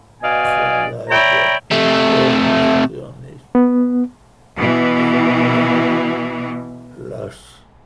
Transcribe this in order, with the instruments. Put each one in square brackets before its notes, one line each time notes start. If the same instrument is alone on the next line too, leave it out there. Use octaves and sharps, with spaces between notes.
[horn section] B2 D5 D#5 F5 G#5
C#5 D5 E5 G5 A#5 B5
[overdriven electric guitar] C3 A3
[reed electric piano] B3
[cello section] B2 E3